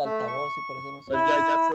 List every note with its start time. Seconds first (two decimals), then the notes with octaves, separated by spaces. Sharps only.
0.04 A3
0.27 C#6
1.13 E4